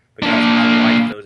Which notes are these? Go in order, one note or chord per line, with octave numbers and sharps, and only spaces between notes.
A#3 D4